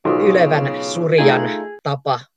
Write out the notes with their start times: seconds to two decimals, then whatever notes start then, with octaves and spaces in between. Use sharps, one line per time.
0.05 B1 C#3 B3 D#4 F4 F#4
1.18 A3 D#4 F4 G#4